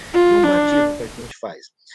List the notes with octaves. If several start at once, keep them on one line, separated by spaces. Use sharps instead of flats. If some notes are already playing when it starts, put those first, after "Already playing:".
F4
D4